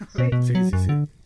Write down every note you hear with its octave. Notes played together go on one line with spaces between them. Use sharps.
B2
B2
F#3
F#2
D3